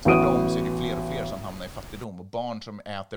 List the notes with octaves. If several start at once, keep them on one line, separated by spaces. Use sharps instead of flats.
A1 B3 F#4 D#6 D7 D#7